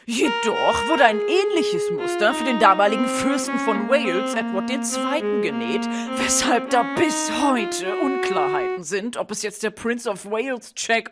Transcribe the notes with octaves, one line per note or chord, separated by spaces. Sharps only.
A#4
A#4
G#4
F4
D#4
C4
C#4
A#3
C4
A#3
C4
G#3
A#3
C4
C#4
D#4
F4
F#4